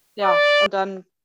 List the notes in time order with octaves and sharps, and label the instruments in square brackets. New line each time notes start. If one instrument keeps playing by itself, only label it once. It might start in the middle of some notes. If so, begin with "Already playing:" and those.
[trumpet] D5